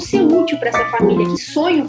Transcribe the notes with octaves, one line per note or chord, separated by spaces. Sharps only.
C#3 A#3
E5
D#5 D6 A6 B6 C#7
F3 F#3 G#3 B3 G4 G#4
F3 C6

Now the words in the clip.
ser útil para essa família? Que sonho